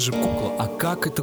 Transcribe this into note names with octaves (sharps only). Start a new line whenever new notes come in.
G3 A#3 D4 D#4 G#4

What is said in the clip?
же кукла, а как эта